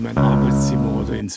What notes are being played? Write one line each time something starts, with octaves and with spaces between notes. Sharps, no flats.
C#2